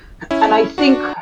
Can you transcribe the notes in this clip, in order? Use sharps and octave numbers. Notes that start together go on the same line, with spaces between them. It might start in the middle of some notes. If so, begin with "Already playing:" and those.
C#4 E4
D4 F#4